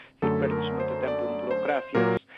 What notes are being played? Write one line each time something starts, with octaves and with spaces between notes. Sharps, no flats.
F#2 D3 A3 A4
A#4
C5
D5
C5
A#2 F#3 A#3 A#4